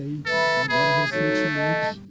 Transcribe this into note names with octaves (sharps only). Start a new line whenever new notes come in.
A4 B4 E5 B5
G#4 B4 E5 B5
A3 D#4 F#4 A4 C#5
A4 D#5 A5